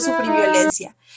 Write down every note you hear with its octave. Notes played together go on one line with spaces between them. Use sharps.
E4
D#4